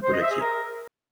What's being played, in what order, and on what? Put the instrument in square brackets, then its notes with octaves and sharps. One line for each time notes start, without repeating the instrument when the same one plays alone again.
[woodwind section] C5
D#5
E5
G#4
A#4